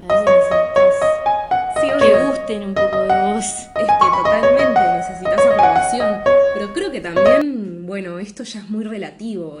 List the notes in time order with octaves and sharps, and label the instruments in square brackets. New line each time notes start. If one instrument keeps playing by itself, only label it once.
[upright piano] D#5
C#5
D#5
C#5
D#5
G#5
F#5
D#5
D#5
C#5
D#5
D#5
D#5
F#5
D#5
G#5
C#6
B5
D#5
C#5
D#5
F#5
D#5
C#5
D#5
G#5
F#5
F#5
D#5
C#5
C#5
D#5